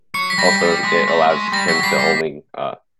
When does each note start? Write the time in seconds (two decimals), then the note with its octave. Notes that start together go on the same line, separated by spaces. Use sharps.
0.14 F#3 C#7
0.30 B6
0.38 G3 A#6
0.45 B6
0.61 G3
0.84 G#3
1.07 A3
1.30 G#3
1.52 G3 A#6
1.68 F#3 B6
1.83 G3 C7
1.99 G3